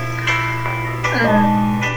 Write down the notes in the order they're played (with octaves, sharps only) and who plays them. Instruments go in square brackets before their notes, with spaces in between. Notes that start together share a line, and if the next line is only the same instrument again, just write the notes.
[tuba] G#2 [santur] D#5 A5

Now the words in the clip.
嗯，